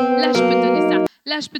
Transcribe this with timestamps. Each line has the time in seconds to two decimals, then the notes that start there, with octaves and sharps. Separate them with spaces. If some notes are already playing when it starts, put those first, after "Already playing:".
Already playing: B3 C4
0.35 F#3 A#3
0.76 D#4